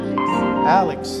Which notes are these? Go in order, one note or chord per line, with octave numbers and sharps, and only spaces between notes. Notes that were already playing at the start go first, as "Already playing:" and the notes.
C6
F3 A#3 A#5
C6
A#5